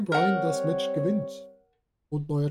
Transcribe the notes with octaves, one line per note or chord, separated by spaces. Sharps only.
G3 C4 A#4 C#5 F#5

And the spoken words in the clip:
Bryan das Match gewinnt und neuer